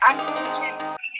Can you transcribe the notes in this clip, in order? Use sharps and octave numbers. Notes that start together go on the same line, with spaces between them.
D#3 G#3 C4
D#4 G4
D4
C4 D#4
D#3 G#3
D#3 G#3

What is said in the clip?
I'm just.